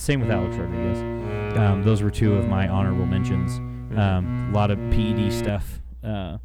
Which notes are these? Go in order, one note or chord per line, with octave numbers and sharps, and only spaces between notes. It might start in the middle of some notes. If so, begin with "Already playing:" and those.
A#2
A#2
G#2
A#2
B2
B2
A#2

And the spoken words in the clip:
Same with Alex Rodriguez. Yeah. Um, those were two of my honorable mentions. Mhm. Um, a lot of PED stuff.